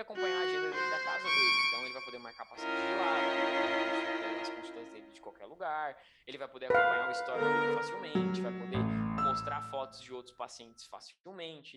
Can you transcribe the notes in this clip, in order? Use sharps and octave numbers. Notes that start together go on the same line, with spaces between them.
F#4
C5
C#6 D7
C#4 E4 F4 A#4 D#5 G5
B4 F5
D3 B3 A#4
F#3
A1
E6